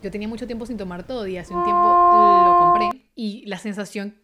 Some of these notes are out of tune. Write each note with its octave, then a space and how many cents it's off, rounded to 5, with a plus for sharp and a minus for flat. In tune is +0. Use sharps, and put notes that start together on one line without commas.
F4 +10